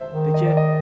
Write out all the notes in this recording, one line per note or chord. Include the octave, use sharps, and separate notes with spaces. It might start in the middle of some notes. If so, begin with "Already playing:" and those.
Already playing: C5 E5
D#3
D#5
D5
D#5